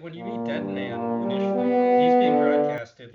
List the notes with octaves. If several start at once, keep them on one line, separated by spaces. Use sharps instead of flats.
A#2
G2
A#2
G3
B3
D3